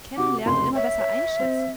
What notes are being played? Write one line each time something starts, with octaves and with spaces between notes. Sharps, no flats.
C3 F#4 D6
F1 C#2 C6
C#5 E5
C#5
C4